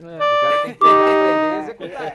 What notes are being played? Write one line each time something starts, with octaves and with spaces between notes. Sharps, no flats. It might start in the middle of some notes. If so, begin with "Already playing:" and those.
D5
D#4 G4 D6